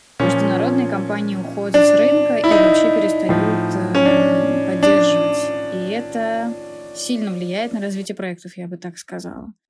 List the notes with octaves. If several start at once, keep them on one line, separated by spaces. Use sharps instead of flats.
A#2 F3 C#4
D4
E4
D#4
A2 F3
C#4
D4
D4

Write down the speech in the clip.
международные компании уходят с рынка и вообще перестают э, поддерживать. И это сильно влияет на развитие проектов, я бы так сказала.